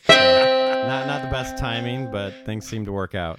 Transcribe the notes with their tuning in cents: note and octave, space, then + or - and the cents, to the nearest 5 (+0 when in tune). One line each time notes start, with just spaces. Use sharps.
C4 +0 E5 -25